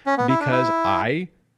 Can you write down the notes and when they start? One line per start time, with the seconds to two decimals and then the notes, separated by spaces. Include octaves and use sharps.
0.06 C#4
0.18 B3
0.29 E4
0.40 D4
0.52 E4